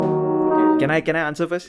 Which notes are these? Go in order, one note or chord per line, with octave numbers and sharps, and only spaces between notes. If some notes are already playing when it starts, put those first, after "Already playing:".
Already playing: D#2 D#3 F#3
D#4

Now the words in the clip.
okay. Can I can I answer first?